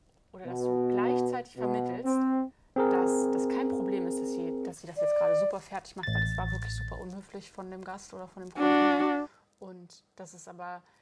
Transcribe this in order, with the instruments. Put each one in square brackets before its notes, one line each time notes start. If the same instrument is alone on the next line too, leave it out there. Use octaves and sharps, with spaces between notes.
[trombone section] B2
B2
C4
[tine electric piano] C4 G#4 A#4
[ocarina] D5
[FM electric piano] A1 A6
[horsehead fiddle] D4 F#4